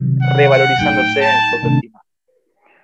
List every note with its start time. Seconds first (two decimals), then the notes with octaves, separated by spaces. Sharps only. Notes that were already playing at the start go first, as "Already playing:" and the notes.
Already playing: C3 D#3 F#3
0.22 F#5
0.50 F#5
0.78 A2 F#3 A3 D#4 G5
1.21 A5
1.63 C3 D#3 A3 D4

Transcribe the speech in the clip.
revalorizándose en su autoestima?